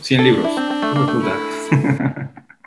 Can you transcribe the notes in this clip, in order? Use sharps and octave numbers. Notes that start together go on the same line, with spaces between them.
D4 A4
E4
C4
C4
A3
A#3
A3
E4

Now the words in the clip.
100 libros. Uy, puta.